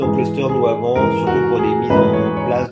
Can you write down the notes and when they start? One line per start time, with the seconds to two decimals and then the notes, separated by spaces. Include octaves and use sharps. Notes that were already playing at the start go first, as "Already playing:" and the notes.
0.02 G#2 E3 G#4
0.49 G#4
0.96 G#2 E3 A#4
1.27 F#4
1.59 G#4
1.90 G#2 E3 B4
2.13 C#5
2.37 C#5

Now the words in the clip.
en cluster, nous, avant, surtout pour des mises en place